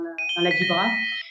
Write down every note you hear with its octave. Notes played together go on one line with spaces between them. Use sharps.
D#7
G7
G7
B6
A#6